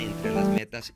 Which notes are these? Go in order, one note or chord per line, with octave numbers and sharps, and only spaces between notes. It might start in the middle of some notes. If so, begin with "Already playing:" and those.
Already playing: E3 D4 E4
A3 A4
G3 G4